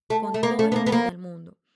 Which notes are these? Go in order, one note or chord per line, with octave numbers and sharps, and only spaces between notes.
A3
A3
A#3
A3
B3
A#3
B3
A#3